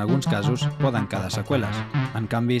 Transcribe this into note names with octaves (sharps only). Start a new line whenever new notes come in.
F3
E3
D3
D3
D3
C3
A2
A2
G#2
G#2
A2
D3
C3